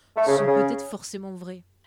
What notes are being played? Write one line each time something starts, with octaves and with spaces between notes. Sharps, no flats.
A3
C#3
C#3
C#3